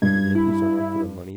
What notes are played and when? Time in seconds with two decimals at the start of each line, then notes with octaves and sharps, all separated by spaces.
0.02 G2 G#6
0.35 E4